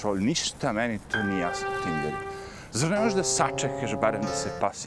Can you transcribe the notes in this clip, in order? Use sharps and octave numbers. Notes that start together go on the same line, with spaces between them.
G4 G6
C3
C#3
F3 A4